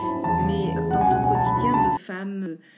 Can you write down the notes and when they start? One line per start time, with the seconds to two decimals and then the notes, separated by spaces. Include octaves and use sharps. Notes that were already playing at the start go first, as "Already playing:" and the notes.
Already playing: G#2 F#3 B3 E4 A5 B5
0.08 C#4
0.24 E2 A5
0.41 C#3
0.57 E2
0.74 G#3
0.91 C#2 F#5
1.01 G#5
1.08 B2 F#5
1.24 C#4 G#5
1.35 A5
1.41 F#3
1.46 B5
1.57 D2 B5
1.74 C#3 A5